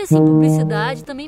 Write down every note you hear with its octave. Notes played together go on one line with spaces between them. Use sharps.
D#3